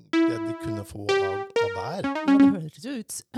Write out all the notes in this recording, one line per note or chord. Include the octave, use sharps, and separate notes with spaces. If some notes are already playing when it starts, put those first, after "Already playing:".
E4
G4
A#4
C#4
D#4
C#4
C#4